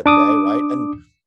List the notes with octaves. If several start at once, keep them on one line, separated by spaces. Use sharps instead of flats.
D4 D6 D#6